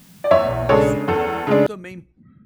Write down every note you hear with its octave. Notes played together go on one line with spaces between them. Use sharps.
D5
E2 C#5 E5
C#3 G#3 D4 A4 C#5
E2 A4
C#3 G#3 D4